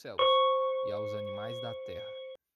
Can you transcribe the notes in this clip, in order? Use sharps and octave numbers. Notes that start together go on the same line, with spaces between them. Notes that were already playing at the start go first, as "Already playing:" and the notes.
C5 C#6